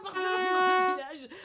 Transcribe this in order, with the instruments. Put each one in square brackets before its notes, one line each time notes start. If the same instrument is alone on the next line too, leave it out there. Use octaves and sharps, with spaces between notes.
[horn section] F#4